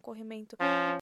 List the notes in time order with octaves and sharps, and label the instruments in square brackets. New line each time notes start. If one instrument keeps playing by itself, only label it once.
[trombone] F3 [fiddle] C#4